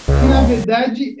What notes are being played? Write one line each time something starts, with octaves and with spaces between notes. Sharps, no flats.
C#2